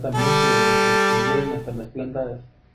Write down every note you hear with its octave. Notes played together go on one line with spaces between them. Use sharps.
G3 A4